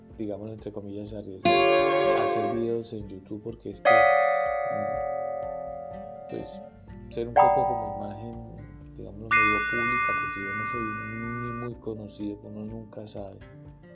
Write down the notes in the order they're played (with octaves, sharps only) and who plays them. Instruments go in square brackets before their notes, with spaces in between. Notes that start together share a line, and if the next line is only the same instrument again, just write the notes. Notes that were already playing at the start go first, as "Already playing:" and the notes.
[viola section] D3 G4 C#5 [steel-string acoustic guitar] F4
[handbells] C#5 D5 F5 F#5 D#6 B6
[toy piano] D5 F#5 G5 A#5 B5 D#6
[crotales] D6 F#6 A#6 C7 D#7